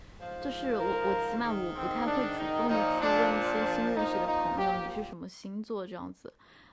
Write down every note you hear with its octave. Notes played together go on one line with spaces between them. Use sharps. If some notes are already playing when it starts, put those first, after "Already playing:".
G#2 F3
A#4
G#2 D#3
C4
D4
D#4
A#2 F3 D#4
D4
D4
A#2 F3 D#4
D#4
G4